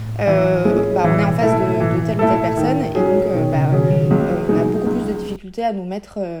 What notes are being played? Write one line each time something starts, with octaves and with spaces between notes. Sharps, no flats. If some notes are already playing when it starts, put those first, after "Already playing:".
Already playing: A2
E3
G#3 C#4
A2 E3
B2
B2 A3 E4 A4
B2
A2 E3
A3 E4 A4
D#3
F#3 C#4 G#4
B2 D#3
C#3
D#3 F#3 C#4 G#4
F#3
C#2 F#3
B2 G#3 D#4
C#2